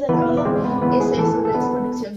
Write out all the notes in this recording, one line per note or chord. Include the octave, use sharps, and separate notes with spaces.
E3 B3 B4
F5
E5
D5
G#3 C4 C5
B3 B4
E3 B3 B4
G#3 G#4
E3 A3 A4
A4
B3 D4 B4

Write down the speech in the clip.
de la vida, es eso, la desconexión